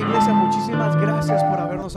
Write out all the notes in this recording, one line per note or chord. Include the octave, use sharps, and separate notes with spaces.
G#2 D3 F3
G#3 A5
D#3 D4
D5 F5 G5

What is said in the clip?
iglesia, muchísimas gracias por habernos